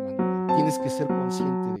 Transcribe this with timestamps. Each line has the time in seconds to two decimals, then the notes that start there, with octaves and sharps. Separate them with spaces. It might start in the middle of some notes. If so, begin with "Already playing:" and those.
Already playing: C4
0.19 F#3
0.49 C4 A5
0.80 C4
1.09 F#3
1.40 F#3